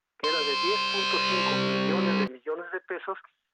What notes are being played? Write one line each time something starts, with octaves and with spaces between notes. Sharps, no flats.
G3 C5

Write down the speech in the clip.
que era de 10.5 millones de millones de pesos,